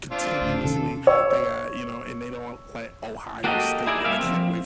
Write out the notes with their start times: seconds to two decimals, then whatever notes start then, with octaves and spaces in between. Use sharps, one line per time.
0.11 C4 D4 F4
0.42 D1 D2
0.64 C3 D#3 C#4 A4
1.07 C#5 E6
3.44 A#3 F#4 G4 A4 A#4 D#5
3.86 D#4 E4 G#4 A#4 D5 E5
4.04 G3 A3 A#3 E5 F5
4.19 F3 C4